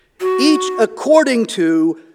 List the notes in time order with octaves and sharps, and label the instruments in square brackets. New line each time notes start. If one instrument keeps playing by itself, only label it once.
[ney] F#4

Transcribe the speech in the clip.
each according to